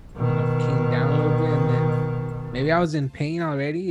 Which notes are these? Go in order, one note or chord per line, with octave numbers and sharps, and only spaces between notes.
B2 D#3